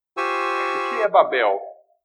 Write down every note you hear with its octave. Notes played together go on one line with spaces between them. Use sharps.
F4 G4 C5 G#5 C#6 E6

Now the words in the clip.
O que é Babel?